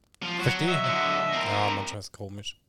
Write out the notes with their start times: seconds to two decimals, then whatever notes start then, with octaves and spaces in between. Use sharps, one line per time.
0.23 F3
0.39 F#3 C#6
0.67 D#5 E5
0.84 D3 F#3
1.33 C4 A#4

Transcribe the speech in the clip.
Verstehe ich nicht. Ja, manchmal ist komisch.